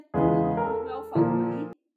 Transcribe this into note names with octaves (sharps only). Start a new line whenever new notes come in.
E2 C#3 E3 G#3 B3 G#4
A#4
A4
A#2 F3 A#3